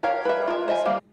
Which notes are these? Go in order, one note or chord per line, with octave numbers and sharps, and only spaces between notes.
G4 A#4 C#5 F5
B4 E5
F4 A#4 E5
C5 D#5 E5 G#5
G3 A#3 F5